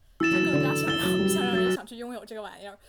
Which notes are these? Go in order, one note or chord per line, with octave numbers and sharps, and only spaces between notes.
E3 E6 A6 E7
F#3
E3
D3
E3 E6 A6 E7 G7
F#3
G3
F#3 E6 A6 E7